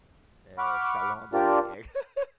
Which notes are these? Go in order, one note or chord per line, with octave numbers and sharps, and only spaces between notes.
F#5 B5 C#6 D6 F6
D4 F4 G4 A#4 D5